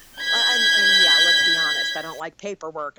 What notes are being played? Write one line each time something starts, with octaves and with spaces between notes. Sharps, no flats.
G6 G#6 B6